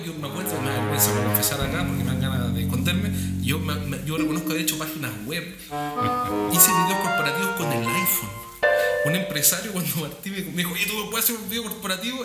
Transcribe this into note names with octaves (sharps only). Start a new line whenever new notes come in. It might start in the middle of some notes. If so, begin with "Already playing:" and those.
G#2
F#1 C#3
D#4
D3
B3
G#2
F#4
A#5
G3
F5
A#4
A#2
C6
B4 C5 D5 F5